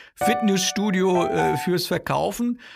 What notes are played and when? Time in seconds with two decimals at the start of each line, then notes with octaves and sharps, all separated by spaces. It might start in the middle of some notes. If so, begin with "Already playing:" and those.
0.21 D5 F#5
1.15 E5 G5
1.38 F#5 A5